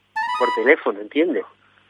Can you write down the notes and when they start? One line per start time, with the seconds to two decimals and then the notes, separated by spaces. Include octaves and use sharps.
0.16 A5
0.22 A#5
0.28 B5
0.34 D#6
0.40 B5